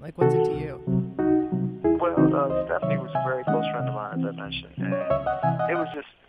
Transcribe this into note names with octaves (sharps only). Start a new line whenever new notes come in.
C3 D#3 F#4 A4
C2
C3 F#3
C2 D#4 F#4
C3 F#3
D#2 E4 G#4
C#3 E3 C4 D#4 F#4
C#2 C5 D#5
C3 D#3 F#3 C#5 E5
C3 E5 G#5
D#3 G#3 C#4 D#5 F#5
C3
E3 C4
C2
C3 F#3 C#4
C#5
D#5
C#2 C#5 E5
D#5 F#5
C3 E3 E5 G#5
D#5 F#5
D#5 F#5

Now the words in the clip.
Like, what's it to you? Uh, Stephanie was a very close friend of mine, as I mentioned, and it was just